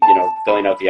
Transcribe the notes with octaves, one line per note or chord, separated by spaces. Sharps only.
A5
B5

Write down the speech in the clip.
you know, filling out the